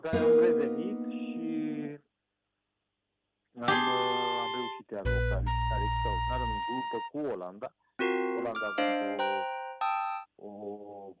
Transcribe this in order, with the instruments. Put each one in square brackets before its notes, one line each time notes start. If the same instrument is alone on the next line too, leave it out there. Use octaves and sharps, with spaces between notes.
[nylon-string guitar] A#3 B3 D#4 F4 A#4 B4
[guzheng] G4 G#4 [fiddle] A5 C6
[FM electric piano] A#1 A#2 [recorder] B4
[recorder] A#5
[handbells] C4 F4 F#4 A#4 C7
D6 F6
D4 C5 D#5 F5 C7 D7
C5 G5 A#5 F#6
G5 A5 D#6 E6